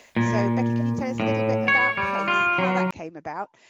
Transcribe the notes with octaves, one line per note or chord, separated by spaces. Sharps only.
A#2
A2
C#5
G3
F4
F#3